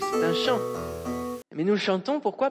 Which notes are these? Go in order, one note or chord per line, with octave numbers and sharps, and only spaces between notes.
G4
B2 A4
B2
E2
B2